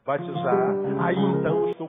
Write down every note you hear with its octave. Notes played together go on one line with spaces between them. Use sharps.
F3
F3 F4
G2 G4
G2
C#2
F3
C#2 G#4
F3 A#4
F3 G#4